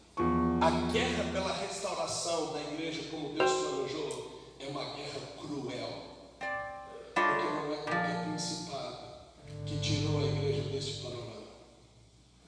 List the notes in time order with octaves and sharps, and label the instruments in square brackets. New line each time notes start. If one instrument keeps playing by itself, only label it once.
[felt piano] E2 F3 C#6
[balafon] F#4 [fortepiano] C5 G5
[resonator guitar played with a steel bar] C4 D5
G3 A3 D4 F4 C#5 D#5
A#2 F3
[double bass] G#1 D3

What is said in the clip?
a guerra pela restauração da igreja como Deus planejou é uma guerra cruel, porque não é qualquer principado que tirou a igreja deste panorama.